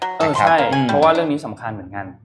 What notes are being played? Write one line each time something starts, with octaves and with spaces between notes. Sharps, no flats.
F#3
A4
C6
G#5
A#3
G#5
G3
D4
D4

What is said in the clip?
เออนะครับใช่อืมเพราะว่าเรื่องนี้สำคัญเหมือนกัน